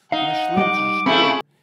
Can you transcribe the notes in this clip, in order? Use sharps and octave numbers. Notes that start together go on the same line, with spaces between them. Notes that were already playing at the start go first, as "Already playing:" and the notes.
D#4 F5 F#5
G3 G4 D#5 D6
A3 C4 C#4 E4 F4 G#4 E5 B5